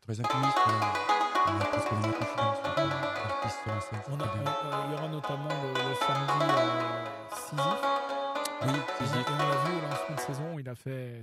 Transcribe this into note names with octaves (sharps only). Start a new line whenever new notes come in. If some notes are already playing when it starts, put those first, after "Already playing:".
G#4
D3 A4
G#4
G#3 B3 F#4
F#4
D3 G#4
B4
G#3 B3 G#4
G#4
D3 F#4
E4
B3 D4
G#3
D4
D3 F#4
E4
G#3 B3
D4
B2 C#4
F#3 A3 D4
E4
B2 D4
D4
F#3 A3 B3
C#4
B2 G#4
F#3 A3
B2
F#3 A3
C#3 A4
G#3 B3
C#3
G#3 B3
C#3 B4
G#3 B3 B4
C#3 A4
G#4
G#3 B3 F#4
E4
F#4
C#3 E4
G#3 B3
C#3
G#3
B3
C#3 C#4
B3
G#3 B3 C#4
B3
C#3 C#4
G#3 B3 D4
B2 E4
A4
B4
F#3 B3 A4
A4
B2 B4
A4
F#3 B3 F#4
F#4
B2 E4
F#3 B3
B2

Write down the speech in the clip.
très intimiste voilà on est presque dans la confidence donc Mhm. euh, l'artiste scène c'est On a, très bien on- il y aura notamment le, samedi Sisyphe. oui Et on, Sisyphe. et on l'a vu au lancement de saison, il a fait.